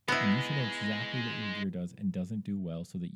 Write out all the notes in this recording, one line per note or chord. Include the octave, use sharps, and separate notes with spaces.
G#3 B3 D#4 E4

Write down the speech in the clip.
And you should know exactly what your gear does and doesn't do well so that